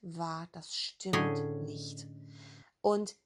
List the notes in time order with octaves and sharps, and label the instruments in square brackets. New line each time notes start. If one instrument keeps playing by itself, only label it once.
[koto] A2 D3 C#4 G#4 D#5 G#5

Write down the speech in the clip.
wahr, das stimmt nicht. Und